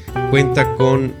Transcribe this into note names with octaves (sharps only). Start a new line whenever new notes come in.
B2 G4 G5
F#4 F#5
A4 A5
B4 B5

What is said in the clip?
cuenta con